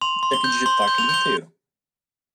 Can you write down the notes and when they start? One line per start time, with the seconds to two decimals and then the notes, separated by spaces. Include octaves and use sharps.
0.01 C6 F7
0.23 C6
0.33 G7
0.44 G6
0.66 C6 G7
0.82 G7
0.88 G6
0.98 F7
1.09 G6 G7